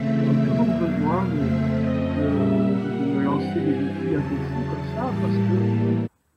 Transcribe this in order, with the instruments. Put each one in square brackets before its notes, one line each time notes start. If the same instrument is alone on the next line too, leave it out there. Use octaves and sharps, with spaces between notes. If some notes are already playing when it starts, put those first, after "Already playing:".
Already playing: [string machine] C#3 E3 A3 C4 E5
E2 B2 F#3 A#3
F5
F2 C#3 F3 A3 C4 E5
D#5
A#2 G3 A#3 E5
F#5
G2 E3 G3 C4
G#5
E2 C#3 F#3 A5
A2 E3 G3 A#3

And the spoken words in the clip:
J'aurai toujours besoin de, de, me lancer des défis un peu fous comme ça, parce que